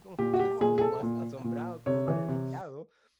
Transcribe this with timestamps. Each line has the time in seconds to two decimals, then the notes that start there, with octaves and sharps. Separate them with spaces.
0.19 A#2 G4
0.34 F#4
0.39 G4
0.61 A#2 G#4
0.78 G#4
0.81 A4
1.03 A#2
1.44 A#2
1.86 C3 C#5
2.08 E3
2.28 C3